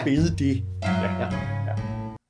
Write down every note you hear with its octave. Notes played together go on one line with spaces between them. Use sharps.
F#2
F#3 F4 E5
G#2 C#3 C#4
A#1 A2